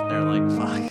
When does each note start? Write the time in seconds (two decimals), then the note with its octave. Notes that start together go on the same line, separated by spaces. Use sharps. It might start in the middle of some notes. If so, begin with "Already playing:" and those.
Already playing: D#4 D#5
0.11 D#3
0.34 G#2
0.57 A#3